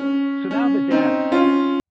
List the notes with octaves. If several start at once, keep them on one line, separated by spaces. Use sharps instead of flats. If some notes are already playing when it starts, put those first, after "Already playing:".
Already playing: C#4
C#4
C4 D#4
C#4 F4